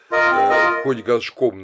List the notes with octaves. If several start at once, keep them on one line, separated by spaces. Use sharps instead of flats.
F4 A#4 D#5
C4
F4 A#4 D#5